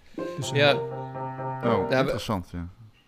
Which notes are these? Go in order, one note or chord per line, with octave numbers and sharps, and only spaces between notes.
F3 C5
C3
C3 A#4
C3
C3
C3
G3 A#4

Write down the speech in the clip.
Dus, uh, ja. Oh, interessant, ja.